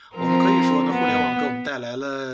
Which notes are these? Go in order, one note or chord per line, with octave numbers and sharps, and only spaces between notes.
F3 C4 A#4
B3